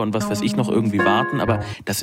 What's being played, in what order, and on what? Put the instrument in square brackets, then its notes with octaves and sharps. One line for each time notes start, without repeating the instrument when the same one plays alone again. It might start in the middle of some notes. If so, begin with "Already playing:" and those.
[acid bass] G#3
[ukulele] F4 C#5
[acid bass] G#2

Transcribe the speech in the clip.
und was weiß ich noch irgendwie warten. Aber das